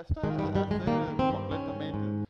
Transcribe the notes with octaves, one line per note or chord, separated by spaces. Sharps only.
D#3 G#3
G3
G2
G3
G2 G#3
D#3 A#3
D#3
C4
G2
D#3 C#4
G#2
G#2